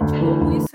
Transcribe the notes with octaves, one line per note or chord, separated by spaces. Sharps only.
D2
E3
D2